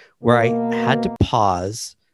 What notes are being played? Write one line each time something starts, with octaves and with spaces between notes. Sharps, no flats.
B2 A#3